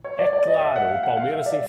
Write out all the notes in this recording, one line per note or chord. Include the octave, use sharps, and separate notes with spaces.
C#5
D5
D5
D#5
E5
F#5
F5
F#5
F5
E5
D5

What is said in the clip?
é claro, o Palmeiras tem que